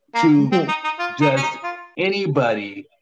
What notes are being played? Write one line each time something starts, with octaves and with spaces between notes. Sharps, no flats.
A#3
C4
D#4
D#4
F4
D#4
C#4
D#4
F4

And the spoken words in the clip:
to mm-hmm. just anybody